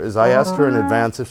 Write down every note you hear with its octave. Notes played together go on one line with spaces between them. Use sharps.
F#3
G#3
F#3
C#4